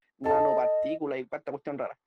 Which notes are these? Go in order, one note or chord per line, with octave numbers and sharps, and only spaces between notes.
A4 D#5 A5